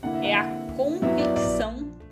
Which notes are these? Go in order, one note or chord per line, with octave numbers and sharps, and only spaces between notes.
D3 A#3 E4 F#5
E5
F#5
F#3 B3 E4 E5
D5
D5